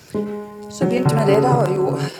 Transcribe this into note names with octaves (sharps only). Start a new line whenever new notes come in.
G#3
F#3
D3
C#3
D3
C#3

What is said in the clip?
Så begynte vi det, da, og jo,